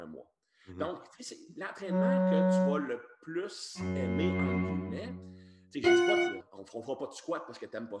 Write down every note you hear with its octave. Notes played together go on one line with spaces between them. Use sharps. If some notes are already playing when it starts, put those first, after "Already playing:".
F#3
F#2
F4 F#5